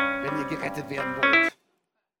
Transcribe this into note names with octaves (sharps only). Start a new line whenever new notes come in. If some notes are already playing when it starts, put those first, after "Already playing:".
Already playing: G2 C#4
G3 C4
G2
G3 C4
C#4
E4